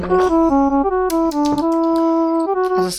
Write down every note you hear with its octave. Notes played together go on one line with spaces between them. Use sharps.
F#4
E4
C#4
C#4
G4
F#4
E4
D4
D4
E4
G4
F#4
F#4